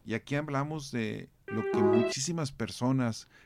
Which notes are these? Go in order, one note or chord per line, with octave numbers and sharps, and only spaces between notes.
G4
G#3 E4 F#4
E5